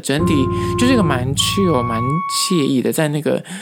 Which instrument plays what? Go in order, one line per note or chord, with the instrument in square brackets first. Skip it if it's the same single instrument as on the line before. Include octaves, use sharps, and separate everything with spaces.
[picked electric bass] A1 F#2 [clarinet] F4
[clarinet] C#6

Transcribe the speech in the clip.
整体就是一个蛮 chill、蛮惬意的，在那个